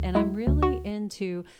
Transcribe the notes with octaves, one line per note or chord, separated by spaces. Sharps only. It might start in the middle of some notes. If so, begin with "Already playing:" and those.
Already playing: D2
G#3 E4
D2
F#4